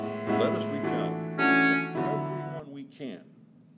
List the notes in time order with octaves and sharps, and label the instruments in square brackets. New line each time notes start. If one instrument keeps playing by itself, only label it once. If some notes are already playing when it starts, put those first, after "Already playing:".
Already playing: [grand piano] A2 G#3 B3 E4
A2 G#3 B3 E4
E3 A3 D4 F#4
[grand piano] E3 A3 D4 F#4 [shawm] C#4
[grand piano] D3 F#3 B3 E4